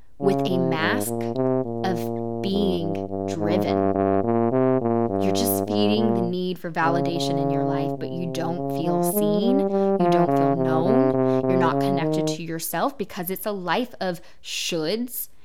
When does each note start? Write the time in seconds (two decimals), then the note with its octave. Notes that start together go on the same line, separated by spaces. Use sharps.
0.21 C#3
0.49 C3
0.78 G#2
1.06 A#2
1.35 C3
1.65 A#2
2.51 F2
2.79 G2
3.09 G2
3.37 G#2
3.65 G2
3.94 G2
4.24 A#2
4.52 C3
4.81 A#2
5.09 G2
5.67 G#2
5.96 A#2
6.82 C#3
7.12 C#3
7.98 C3
8.55 C#3
8.83 F3
9.13 G#3
9.41 G3
9.69 G3
9.99 F3
10.28 C#3
10.57 C3
10.85 C3
11.13 C3
11.43 C3
11.71 C#3
12.01 D#3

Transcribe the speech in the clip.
with a mask of being driven. You're just feeding the need for validation in your life, but you don't feel seen, you don't feel known, you're not connected to yourself because it's a life of shoulds